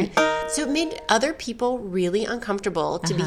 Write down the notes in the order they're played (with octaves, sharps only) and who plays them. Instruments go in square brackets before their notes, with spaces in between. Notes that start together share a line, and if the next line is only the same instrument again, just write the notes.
[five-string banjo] D#4 A#4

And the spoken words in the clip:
on." So it made other people really uncomfortable to Uh-huh.